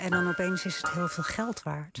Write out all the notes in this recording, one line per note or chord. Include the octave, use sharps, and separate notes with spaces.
F6 G6
D#6 F6